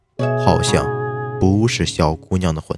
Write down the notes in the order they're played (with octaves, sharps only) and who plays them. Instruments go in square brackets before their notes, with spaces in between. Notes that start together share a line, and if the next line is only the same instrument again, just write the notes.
[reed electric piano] B2 [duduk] G#4 [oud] C#5 D5 E5
[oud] G#2 C#3 F#4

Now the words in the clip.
好像不是小姑娘的魂。”